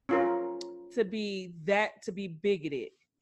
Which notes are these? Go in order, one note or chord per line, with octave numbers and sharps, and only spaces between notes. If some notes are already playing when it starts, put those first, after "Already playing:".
C#4 F4 A#4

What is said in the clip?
to be that to be bigoted